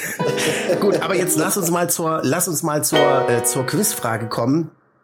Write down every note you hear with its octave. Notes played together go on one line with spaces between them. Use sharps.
C3 G#3 A#3 D#4 G4 B4
B3 F#4 A#4 D#5 F#5 G7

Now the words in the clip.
gut, aber jetzt lass uns mal zur, lass uns mal zur, äh, zur Quizfrage kommen.